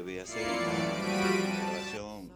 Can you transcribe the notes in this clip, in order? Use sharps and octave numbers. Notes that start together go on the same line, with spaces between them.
A#3 E4 F4 D5 C7 C#7
F#2 A2 E3 A3 D5 D7
F3 G3 F#4 B6 D7 D#7
A5